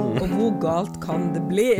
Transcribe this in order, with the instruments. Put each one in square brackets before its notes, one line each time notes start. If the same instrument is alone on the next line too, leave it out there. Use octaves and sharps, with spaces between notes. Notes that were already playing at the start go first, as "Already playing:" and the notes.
Already playing: [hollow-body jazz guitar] E2 [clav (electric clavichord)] G#3
[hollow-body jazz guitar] C#3 F#3 A3 C4
E2
C#3 F#3 A3 C4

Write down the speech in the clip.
Og hvor galt kan det bli?